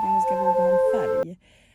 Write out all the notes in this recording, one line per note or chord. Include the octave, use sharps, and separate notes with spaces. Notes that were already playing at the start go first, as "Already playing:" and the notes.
Already playing: A5
C5
C5
A4